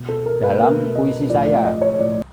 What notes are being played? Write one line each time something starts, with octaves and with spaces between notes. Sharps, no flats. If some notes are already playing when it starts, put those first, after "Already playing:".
Already playing: B2
A4
A#4
B4
B2 A#4
D#5
A2 F3 D5
D5
D#5
C#5
A2 F3 D5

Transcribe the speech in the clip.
dalam hmm. puisi saya.